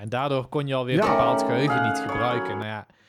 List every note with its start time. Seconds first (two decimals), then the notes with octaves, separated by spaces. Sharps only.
1.02 D#3 A3 C#4 G4 A#4 B5
1.67 G#4 F5 F#5
2.09 C#5 B5
2.31 F#3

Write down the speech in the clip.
En daardoor kon je alweer ja. bepaald geheugen niet gebruiken. Nou ja,